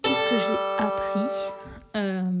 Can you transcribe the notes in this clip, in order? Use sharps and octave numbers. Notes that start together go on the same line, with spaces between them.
G3 A4